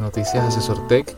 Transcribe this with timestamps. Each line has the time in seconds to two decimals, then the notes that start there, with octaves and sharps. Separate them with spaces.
0.16 E5
0.27 F#5
0.36 B2 A3 A5